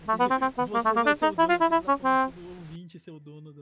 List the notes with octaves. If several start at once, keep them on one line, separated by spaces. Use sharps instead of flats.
A3
B3
C4
C4
B3
A#3
A3
A#3
D4
D#4
E4
F4
E4
E4
C#4
C4